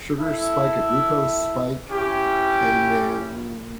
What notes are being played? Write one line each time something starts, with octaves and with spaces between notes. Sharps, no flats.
E4 A4 E5
C#4 E4 G4